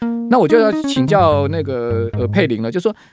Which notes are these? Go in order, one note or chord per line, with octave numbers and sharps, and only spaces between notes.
A#3
D#4
C#4
D#4
C#4
C4
D#3
G2
G2
G2
G#2
G2
G#2
A#2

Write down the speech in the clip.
那我就要请教那个呃佩林了，就说